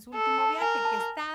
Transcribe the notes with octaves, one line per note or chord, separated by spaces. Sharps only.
A4
A5
A#4 G#5
A5